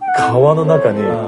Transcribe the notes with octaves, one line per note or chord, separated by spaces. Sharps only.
G5
F#5
C#5
A4